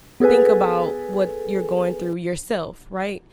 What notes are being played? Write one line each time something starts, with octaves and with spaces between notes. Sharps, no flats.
B3 G#4 A4 B4 G#5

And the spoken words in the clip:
think about what you're going through yourself, right?